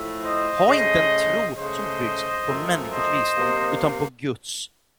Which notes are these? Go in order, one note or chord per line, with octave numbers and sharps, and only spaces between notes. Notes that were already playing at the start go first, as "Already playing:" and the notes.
Already playing: A2 F3 A3
C5 D#5
C#3 A3 C5 D#5
C#3 A3 C5 D#5
F#2 F3 A3
C5 D#5
C3 F#3 A#3